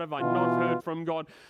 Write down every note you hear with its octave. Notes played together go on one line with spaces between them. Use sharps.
B2 E3 F4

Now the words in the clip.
Have I not heard from God?